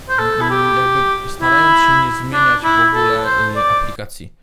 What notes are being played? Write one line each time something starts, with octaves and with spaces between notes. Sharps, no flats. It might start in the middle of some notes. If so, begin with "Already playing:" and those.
C5
A4
E4
G4
E4
D4
E4
A4
C5
D5